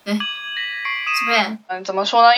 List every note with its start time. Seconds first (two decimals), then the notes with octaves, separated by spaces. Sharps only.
0.20 D6 G#6 D#7 F#7
0.57 A#6 B6
0.85 C#6 C7 D7
1.07 D#6 D#7 E7